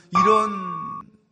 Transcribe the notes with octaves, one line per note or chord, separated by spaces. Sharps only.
C#6 D6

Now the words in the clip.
이런